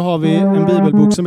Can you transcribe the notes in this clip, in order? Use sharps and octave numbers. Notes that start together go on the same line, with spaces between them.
G3
G#3